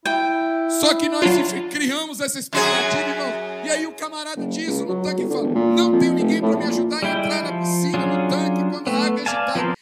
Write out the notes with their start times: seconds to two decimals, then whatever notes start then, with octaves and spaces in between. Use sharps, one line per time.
0.05 E4 G5
1.22 F#3 D4 F4
2.53 F#2 F#4 G#4
4.36 F#1
4.67 C#2
4.89 F#3
5.18 G1
5.30 D3
5.42 E1
5.55 A#2
5.93 F2
6.19 F1
6.42 A2
6.54 A#1
6.67 A#2
7.02 G3 G#3 E4 G5
7.43 F3
7.94 F#3 C#4 D4 F4 G#4
8.87 A3 B3
9.26 D5 F5 G#5 A5
9.55 F3 B3 C4 A#4 C5